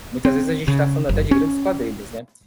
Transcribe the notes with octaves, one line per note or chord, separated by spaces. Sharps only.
C4
C#3
F#1
C#4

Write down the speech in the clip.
Muitas vezes a gente está falando até de grandes quadrilhas, né?